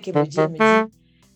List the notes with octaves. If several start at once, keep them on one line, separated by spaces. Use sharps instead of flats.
D3
D#3
A3